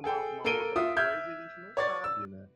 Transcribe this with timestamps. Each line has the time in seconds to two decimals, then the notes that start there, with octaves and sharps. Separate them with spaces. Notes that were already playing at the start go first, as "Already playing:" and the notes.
0.04 G#4 A4 G5
0.44 A#3 A4 A#4 D7 D#7 G7
0.76 F4 E5 D#6
0.97 E5 F6 G6 G#6
1.77 C#5 D5 A6
2.04 E6